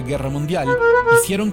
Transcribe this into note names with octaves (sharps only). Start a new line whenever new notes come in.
B4
A#4
B4
A#4